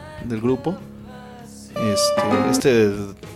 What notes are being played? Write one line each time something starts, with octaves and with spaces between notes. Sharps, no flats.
D5
G#2 D5 B5
B3 C4 G#4 A#4